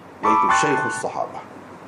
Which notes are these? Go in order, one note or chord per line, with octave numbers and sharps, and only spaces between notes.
A5 B5 C#6 D6 E6
G5 A5 C6 C#6 F#6 A6